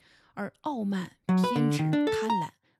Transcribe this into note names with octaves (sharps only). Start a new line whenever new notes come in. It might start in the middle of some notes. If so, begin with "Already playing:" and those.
F#3
B4
D3
D#3
D4
A4
A#5